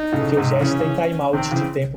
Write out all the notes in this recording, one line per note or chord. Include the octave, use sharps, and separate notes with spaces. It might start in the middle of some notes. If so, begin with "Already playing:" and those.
Already playing: D#4
A2 C#3
G#2 C3
C#3 E3 C#4
C#3 E3
C3 D#3 C4
C#3 E3